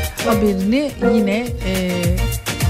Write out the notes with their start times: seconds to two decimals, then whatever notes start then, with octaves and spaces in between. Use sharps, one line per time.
0.24 A#3 C#5 F5
1.02 A#3 B3 F5